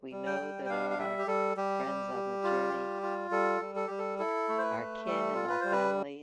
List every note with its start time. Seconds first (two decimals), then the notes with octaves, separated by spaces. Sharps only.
0.12 G3
0.26 G5
0.40 G3
0.65 G5
0.70 D4 F5
0.90 F5
0.99 G3 E5
1.19 G4
1.27 G3 A4
1.57 G3 G4
1.86 G3
2.14 G3
2.44 F4
2.73 G3
3.02 F4
3.31 G3 A4
3.61 G3
3.76 A4
3.87 G3 G4
3.99 A4
4.19 E4 A4
4.49 A3
4.58 C5
4.62 B4
4.77 A3
5.07 G3 A4
5.35 F4
5.49 B4
5.61 G3 C5
5.72 B4